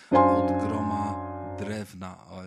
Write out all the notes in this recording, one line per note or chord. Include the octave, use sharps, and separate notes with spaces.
F#2 D4 C5 F5 G#5 C6